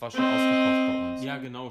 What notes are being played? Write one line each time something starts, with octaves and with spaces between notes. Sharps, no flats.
C4 D#5